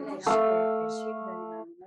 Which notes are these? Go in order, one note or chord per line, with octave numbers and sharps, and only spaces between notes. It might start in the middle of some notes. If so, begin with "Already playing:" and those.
A3 F5 E6